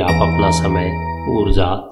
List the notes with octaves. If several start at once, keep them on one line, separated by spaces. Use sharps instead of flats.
E2 A#5 D7